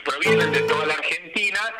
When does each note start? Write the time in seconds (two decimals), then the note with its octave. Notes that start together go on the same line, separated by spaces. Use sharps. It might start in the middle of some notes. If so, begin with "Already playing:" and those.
0.25 A2 E3 A3 B4
0.41 A#4
0.55 B4
0.68 A#4